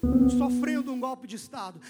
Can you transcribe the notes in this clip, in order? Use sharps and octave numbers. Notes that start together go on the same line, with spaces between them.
D2 B3
C4
D2 B3